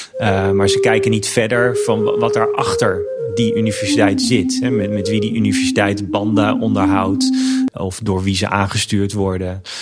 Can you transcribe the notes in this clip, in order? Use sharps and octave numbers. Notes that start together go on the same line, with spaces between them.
C5
A#4
G4
G4
G#4
A#4
G#4
A#4
G#4
C5
A#4
A#4
C5
C5
D4
D4
C4
A#3
C4
C4
C4
G#4
C5
C5
G#4
A#4
G#4
A#3
C4
D#4
D#4
D#4
D4
C4
A#3
C4
D4
A#3
D4
C4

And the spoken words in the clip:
Uh, maar ze kijken niet verder van wat daar achter die universiteit zit. Hè, met, met wie die universiteit banden onderhoudt of door wie ze aangestuurd worden.